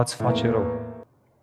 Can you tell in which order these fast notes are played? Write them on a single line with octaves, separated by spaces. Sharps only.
A2 E2 A#3